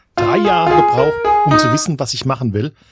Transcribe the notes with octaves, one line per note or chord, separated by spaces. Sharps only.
F4
G#4
F4
G#4
A#4
G#4
D#4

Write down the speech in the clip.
drei Jahre gebraucht, um zu wissen, was ich machen will.